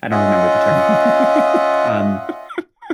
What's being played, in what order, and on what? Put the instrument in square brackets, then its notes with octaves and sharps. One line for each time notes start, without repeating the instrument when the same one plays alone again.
[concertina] C#4 F4 D#5 E5 F#5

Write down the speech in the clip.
I don't remember the term. um,